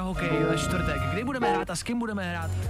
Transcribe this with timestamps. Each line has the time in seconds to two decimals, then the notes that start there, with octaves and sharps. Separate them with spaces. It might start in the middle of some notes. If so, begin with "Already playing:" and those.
0.16 G#1 D3 C4 C#4 D#5 F5
0.30 F3 E4 A4 D5
0.62 B1 E2 A#2
1.02 D#6
1.41 G#3 E4 F#4 A#4 F#5 G#5